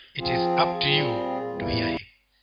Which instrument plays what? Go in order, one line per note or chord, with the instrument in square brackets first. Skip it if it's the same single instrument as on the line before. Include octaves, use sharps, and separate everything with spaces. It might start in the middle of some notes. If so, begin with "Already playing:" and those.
[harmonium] F3 C4 F4 G#4
A#2 G3 C4 F4 G#4
E2 E3 G3 A#3 E4